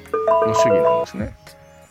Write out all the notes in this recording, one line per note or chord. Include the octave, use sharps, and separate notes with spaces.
A4
E5 B5
A4
E5 B5
B4
E5 B5